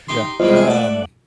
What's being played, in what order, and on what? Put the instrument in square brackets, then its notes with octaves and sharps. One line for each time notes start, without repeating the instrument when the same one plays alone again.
[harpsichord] D#4 G4 C6
[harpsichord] E2 G3 G#3 [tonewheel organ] F4 C5 D#5
[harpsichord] G#4
[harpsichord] A3 A5 [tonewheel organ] D5 F#5